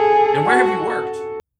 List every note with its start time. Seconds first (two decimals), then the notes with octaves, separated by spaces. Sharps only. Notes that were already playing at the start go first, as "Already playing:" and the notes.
Already playing: G#4 A4
0.47 F#4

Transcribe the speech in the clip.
And where have you worked?